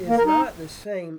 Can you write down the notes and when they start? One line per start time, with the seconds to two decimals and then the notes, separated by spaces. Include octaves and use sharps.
0.09 A#3
0.17 A#4
0.26 D#4